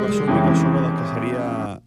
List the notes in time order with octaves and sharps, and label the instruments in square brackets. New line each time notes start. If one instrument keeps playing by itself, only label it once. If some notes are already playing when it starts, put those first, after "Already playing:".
Already playing: [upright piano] G3 G#3
F2 C#3 E3